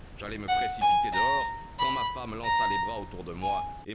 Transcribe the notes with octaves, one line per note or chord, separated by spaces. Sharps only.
F#5
G#5
A#5
B5
A#5
G#5